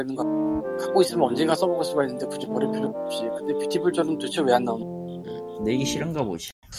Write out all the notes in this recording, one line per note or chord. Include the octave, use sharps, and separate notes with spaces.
D3 A3 D#4
G2 F3 C4 G4 C5
G2 D#3 A#3 F4
F3 C4 F4 A4 C5
D3 G3 D4 A4 D5
C3 D#3 A3
F3 C4 D#4 A#4 D5
G3 D4 A4 D5
A#2 G3 D4 A4
G2 D#3 G3
F2 C3 F3
A#2 F3 C4 F4 A4
A#2 F3 A3 D4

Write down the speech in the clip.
있는 거 갖고 있으면 언젠가 써먹을 수가 있는데 굳이 버릴 필요 없이 근데 뷰티풀전은 도대체 왜안 나오나 내기 싫은가 보지.